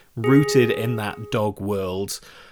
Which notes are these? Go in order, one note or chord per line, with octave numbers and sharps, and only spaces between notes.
G#4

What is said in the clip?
rooted in that dog world.